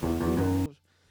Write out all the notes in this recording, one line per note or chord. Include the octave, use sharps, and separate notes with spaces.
E2
E2
F#2